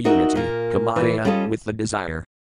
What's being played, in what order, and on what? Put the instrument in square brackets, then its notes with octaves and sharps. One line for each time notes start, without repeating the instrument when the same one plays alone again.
[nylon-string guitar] D#4 F#4 A#4 D#5 E5
A#2 A#3
E3
G3 C#4 F4 A4 D5 D#5